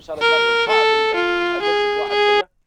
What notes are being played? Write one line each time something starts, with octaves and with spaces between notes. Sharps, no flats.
A#4
A4
F4
G#4
G#4